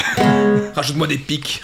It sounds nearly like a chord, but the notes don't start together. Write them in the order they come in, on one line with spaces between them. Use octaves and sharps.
B3 G#3 C#3